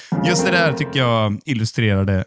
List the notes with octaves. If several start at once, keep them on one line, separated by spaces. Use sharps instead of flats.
F2 C#3 F3
A#3
A3 C4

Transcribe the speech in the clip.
just det där tycker jag illustrerade,